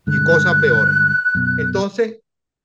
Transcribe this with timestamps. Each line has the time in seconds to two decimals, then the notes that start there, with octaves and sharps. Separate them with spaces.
0.07 G2 D3 G#3 F#6
1.35 F#2 B2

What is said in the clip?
Y cosas peores. Entonces,